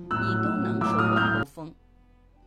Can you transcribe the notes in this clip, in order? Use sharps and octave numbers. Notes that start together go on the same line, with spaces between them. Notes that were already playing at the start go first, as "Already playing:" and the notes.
Already playing: F3
A2 E6 F#6
F#3
A2
F#3
A2 D6 E6
F#3 D#6 F6
A2 F6 G6